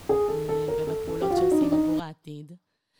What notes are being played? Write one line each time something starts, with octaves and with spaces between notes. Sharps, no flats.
G#4
A4
A4
A#4
A4
A4
G4
F4
F#4
D#4
D4
D#4